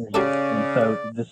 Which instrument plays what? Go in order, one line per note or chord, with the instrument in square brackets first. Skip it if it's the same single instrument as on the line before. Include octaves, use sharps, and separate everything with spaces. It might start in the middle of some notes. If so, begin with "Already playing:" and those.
[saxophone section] C#3 [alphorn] C#4 [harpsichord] F#4 G4 A4 [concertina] D5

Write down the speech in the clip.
and, and so the